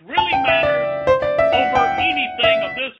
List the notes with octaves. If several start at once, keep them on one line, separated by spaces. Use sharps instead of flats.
A5
G5
E5
D5
C5
D5
E5
F#5
G5
F#5
E5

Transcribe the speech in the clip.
really matters over anything of this